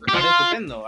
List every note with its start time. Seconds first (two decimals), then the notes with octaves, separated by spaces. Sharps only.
0.08 G4
0.14 F3
0.19 F4